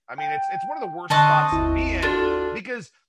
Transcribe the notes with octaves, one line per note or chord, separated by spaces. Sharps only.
G5
D3 C4 D#5 A5 C#6 F#6
G1 D#2 E4
D4 F4 F#4 A4